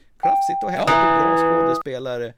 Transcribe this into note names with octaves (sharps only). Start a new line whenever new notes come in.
G5
E3 A#5 D#6